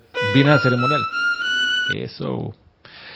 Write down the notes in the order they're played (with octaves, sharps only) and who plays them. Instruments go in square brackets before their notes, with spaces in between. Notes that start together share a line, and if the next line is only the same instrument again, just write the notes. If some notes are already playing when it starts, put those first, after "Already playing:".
[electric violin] B4
F6
E6
F6
F#6